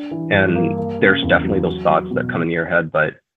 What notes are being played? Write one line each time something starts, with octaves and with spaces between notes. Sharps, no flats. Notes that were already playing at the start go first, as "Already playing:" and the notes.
Already playing: D4
E3
G2
A#3
A#3
C#3
E2
F#3
F#4
F#3
B2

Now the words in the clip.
And there's definitely those thoughts that come into your head, but